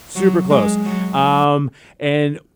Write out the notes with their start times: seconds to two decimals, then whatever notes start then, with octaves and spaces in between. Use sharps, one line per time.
0.15 F#3
0.50 G#3
0.85 F#3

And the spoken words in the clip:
Super close. Um, and